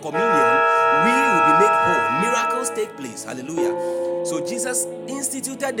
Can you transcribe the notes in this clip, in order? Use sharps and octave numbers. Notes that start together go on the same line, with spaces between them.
A#4 E5 G#5
F4 C5 A5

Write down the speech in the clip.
communion we will be made whole miracles take place hallelujah so jesus instituted